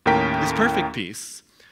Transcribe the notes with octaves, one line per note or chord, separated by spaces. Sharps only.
D#2 A2 C#4 A#4 G5 B6